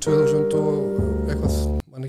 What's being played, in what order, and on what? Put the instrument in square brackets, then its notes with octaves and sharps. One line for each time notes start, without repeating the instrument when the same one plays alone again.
[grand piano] G3 A#4
G3
D2
D2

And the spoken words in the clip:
2000 og eitthvað mann